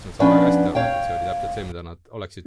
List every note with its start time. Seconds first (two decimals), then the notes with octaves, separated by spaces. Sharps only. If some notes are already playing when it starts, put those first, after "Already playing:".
0.20 F3 B3 C#4 D4 B4
0.75 C#5 F5 G5